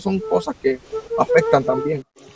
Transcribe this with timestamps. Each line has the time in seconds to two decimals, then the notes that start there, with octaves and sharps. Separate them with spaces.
0.19 A4
0.92 A4
1.10 A#4
1.28 B4
1.39 A4
1.46 A#4
1.63 A4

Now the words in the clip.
son cosas que afectan también.